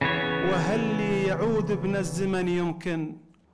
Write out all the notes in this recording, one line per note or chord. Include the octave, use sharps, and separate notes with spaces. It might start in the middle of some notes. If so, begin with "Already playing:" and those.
C#3 E3 B3 C#5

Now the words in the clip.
وهلي يعود ابن الزمن يمكن